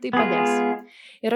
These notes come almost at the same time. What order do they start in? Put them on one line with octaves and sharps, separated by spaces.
B3 G#4 F4 G#3